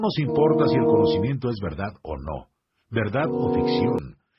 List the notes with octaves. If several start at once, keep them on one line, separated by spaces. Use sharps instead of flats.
D#3 A#3 E4 A#4
C#3 E3 B3 F#4 A#4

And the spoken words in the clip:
nos importa si el conocimiento es verdad o no, verdad o ficción.